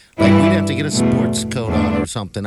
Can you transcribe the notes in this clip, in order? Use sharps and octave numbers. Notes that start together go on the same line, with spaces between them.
G2 E3 G3 E4
E2 B2 A3
E2 D3 A3 D4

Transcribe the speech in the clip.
like we'd have to get a sports coat on or something.